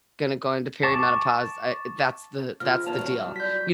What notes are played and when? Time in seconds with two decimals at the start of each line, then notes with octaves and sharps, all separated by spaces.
0.83 A5 C#6 D6
2.60 C#3 F3 F6
2.86 E2 D#3 C#4 A5 F7
2.99 F#3 G3
3.36 F#4 D5 G6 B6